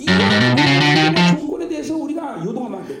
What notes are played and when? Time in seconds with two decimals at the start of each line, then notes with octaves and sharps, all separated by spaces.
0.08 F#2
0.19 G2
0.30 G#2
0.41 B2
0.57 D3
0.66 C#3
0.81 D3
0.95 D#3
1.17 F3